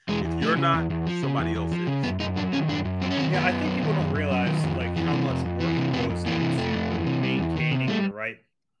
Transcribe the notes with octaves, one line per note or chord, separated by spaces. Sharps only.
E2 G#3
E2
F3 A3
C#3
E2
E2
F3
C#3
E2
E2
F3
C#3
F#2 B3
F#2 D#4
F#3 D4
D#3 C#4
F#2 D4
F#2
F#3 C4
C#4
D#3 C4
F#2 B3
F#2
F#3
D#3
F#2
F#2
F#3
D#3
F2
F2
E3
C3
F2
F2
E3
C3
F2 B3
F2
E3 A#3
C3
F2 A3
F2
E3
C3
G3
E2
D#3
C3
G3 A3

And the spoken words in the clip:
if you're not, somebody else is. Yeah, I think people don't realize like how much work goes into maintaining the right